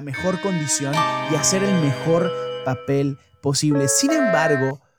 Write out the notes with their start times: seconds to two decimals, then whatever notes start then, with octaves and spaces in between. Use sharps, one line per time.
0.14 D#4 G6 A6 C#7
0.93 C3 G#3 D#4 A5 D6 G6 D7 G7
1.61 B4
2.25 E6
3.71 A4 C#5
4.09 C4 E5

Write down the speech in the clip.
mejor condición y hacer el mejor papel posible. Sin embargo,